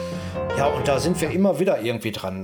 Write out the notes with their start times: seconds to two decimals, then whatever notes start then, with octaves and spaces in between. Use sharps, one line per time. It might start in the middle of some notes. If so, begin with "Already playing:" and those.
Already playing: F2 C5
0.12 F#1
0.35 D2 C5
0.50 A#4
0.57 D2
0.65 A4
0.80 E2 G#4
1.02 E2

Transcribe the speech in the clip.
ja, und da sind wir immer wieder irgendwie dran.